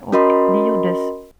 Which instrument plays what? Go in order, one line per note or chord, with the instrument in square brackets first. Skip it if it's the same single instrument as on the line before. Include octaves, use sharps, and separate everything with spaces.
[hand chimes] C#4 F#4 A#4 D#5 B5 C6